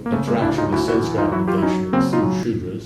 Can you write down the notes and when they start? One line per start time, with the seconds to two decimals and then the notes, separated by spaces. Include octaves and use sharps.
0.06 A#3
0.12 C#3 A3
0.27 G#3 A#3
0.42 D2 D4 E4
0.58 D#4 F4
0.72 D2 E4 F#4
0.88 E4 F#4
1.03 E3
1.18 D#4 F4
1.32 F#3 E4 F#4
1.48 F4 G4
1.57 E4
1.62 F#3 C#4 D#4
1.93 C#3 A#3 C4
2.13 D#4 F4
2.22 F#3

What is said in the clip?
attraction to sense gratification of the Shudras,